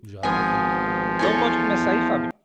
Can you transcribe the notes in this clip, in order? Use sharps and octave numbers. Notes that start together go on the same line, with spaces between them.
G#1 F3 B3 G#5
E2 A4 C#5 G#5